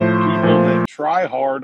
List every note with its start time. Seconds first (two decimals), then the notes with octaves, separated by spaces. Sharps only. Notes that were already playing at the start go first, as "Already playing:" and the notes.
Already playing: A2 F3 A3 C5
0.43 A#2 F3 A3